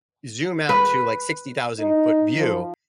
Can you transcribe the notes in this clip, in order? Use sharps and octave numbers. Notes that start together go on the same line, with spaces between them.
B4
D#4
F3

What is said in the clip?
zoom out to like sixty thousand foot view,